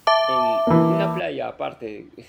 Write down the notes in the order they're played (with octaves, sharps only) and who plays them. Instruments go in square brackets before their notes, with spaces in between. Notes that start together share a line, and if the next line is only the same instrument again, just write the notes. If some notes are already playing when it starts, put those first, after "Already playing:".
[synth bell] E5 A5 D6
[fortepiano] E3 A#3